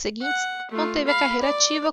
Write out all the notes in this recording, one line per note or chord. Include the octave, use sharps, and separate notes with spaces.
F#5
A3 F4
F5 B5
D5